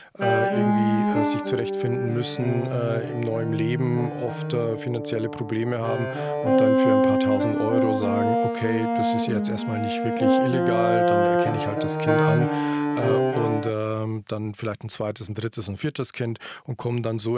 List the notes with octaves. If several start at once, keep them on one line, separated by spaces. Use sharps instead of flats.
G3
G#3
D4
G3
D3
C3
D3
D#3
D3
D#3
D3
C3
D3
C4
D4
C4
A#3
A#3
G#3
A#3
C4
F3
D3
D#3
D#3
D3
C3
D3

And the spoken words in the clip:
äh, irgendwie äh, sich zurechtfinden müssen äh, im neuen Leben, oft finanzielle Probleme haben und dann für ein paar tausend Euro sagen, okay, das ist jetzt erstmal nicht wirklich illegal, dann erkenne ich halt das Kind an und ähm, dann vielleicht ein zweites, ein drittes, ein viertes Kind und kommen dann so